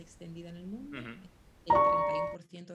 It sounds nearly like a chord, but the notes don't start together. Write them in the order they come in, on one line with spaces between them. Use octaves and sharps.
A#5 D5 C#6